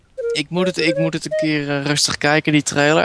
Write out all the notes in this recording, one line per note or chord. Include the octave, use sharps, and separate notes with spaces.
C5
A#4
C#5
A#4
C5
C#5
D#5